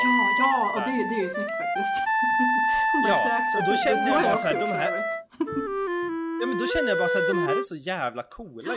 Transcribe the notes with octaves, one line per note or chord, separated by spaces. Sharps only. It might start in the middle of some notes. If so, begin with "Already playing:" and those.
Already playing: B5
A5
B5
A5
C5
D5
E5
F5
G5
A5
G5
F5
G5
G5
F5
E5
F5
E5
A4
G4
F4
E4
F4
B4
F4
G4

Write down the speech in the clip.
Ja, ja, och det, det är ju snyggt faktiskt. hon bara ja, kräks rakt och då känner jag bara så här, de här... Ja men då känner jag bara så att de här är så jävla coola.